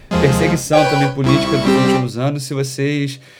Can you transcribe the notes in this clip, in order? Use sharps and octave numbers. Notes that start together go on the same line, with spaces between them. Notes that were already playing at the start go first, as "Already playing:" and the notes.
D#2 F3 G#3
B4 C#5 G5
C2 E4 C#6
G3 C4 G4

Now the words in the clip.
perseguição também política dos últimos anos, se vocês